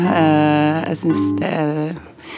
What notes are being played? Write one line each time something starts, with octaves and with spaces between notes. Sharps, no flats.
G#2 F3 G#3 C#4 F#4
G#2 G#3 D4 F#4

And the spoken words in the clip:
Eh, jeg syns det er,